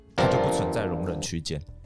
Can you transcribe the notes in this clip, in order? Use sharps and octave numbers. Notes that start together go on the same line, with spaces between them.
G1 G2 F3 C4 A#4 D5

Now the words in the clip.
它就不存在容忍区间。